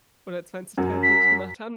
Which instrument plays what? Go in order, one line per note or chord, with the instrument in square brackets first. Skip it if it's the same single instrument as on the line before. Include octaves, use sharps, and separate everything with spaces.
[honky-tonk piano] F#2 F#3
[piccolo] B6